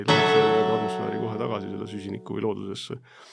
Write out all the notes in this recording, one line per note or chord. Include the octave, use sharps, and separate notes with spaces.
F#3 A4 E5